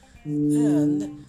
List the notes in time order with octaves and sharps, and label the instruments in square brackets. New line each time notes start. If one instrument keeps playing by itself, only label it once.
[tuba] D3